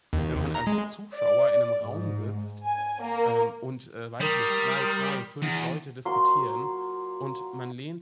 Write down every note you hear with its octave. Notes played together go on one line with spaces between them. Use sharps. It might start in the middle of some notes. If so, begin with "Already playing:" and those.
D#2
A#5
G#3
D5
G#2
G#5
A#3
G3 A#4 C6 D#6
E2
F#3 A#3 F4 C6